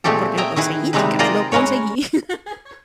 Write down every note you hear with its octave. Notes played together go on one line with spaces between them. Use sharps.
A#2 G#3 A3 C4 G4 A4
D#5 E5 G5 G#5 A#5
D#3 E4 G#4 B4
C3 G3 G#3 C4 D#4 B4
F4 G#4 A#4 C5 D5 D#5
G#3 C#4 A#4 B4 C#5